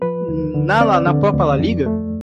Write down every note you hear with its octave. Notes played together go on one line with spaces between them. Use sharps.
F3 B4
D2
D3
C4 D5
D3
D2
F2
A3